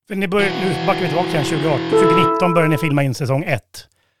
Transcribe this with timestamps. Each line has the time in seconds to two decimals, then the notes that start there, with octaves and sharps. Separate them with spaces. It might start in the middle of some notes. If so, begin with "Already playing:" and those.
0.39 E3 F#4
1.92 E4 A4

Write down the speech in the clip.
För ni börjar, nu backar vi tillbaka till 2018. 2019 började ni filma in säsong 1.